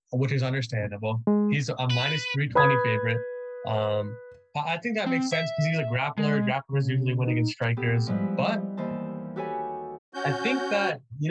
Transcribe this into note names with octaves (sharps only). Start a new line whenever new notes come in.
G#3
B4
B4 B5 D#6 G#6
C4
E5
G#3
C#3
D#4
B3 G4 A4
F3 G3 G#3 E4 B4
G3
D#2 E3 C5 A5
F#4 G4 A4 B4 C#5 G#5
C#4 F#4 G6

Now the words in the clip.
which is understandable. He's a minus 320 favorite. Um, I think that makes sense because he's a grappler. Grapplers usually win against strikers. But I think that, you